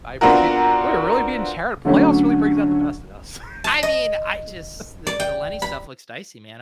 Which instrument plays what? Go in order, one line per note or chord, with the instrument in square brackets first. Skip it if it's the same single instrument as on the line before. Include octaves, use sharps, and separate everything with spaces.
[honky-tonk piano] B3 C4 D4 F4 F#4 A#4
[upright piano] D3 F#3 A3 C#4
[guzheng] A5
D#5
D5
G5
B5